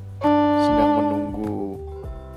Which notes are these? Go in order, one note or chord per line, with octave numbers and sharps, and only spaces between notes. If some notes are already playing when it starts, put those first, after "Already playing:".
D4